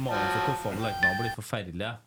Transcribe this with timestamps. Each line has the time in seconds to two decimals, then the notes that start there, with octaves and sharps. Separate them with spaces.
0.09 F3 F#3 A5
0.80 G5
1.03 A6